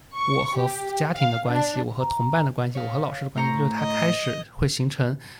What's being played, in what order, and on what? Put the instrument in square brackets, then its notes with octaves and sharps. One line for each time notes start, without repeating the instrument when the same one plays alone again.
[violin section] C#6
G4
F5
D4
[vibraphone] A#5
[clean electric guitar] C#5 F5
[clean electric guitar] A2 A3 [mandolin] C5 A#5 C#6
[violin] D#5